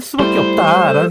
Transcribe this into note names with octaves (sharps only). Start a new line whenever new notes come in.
G3 A3 E4 C5
A4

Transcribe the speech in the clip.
수밖에 없다라는